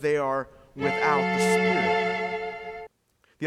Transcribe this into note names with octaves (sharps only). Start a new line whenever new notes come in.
F#3 A4 F5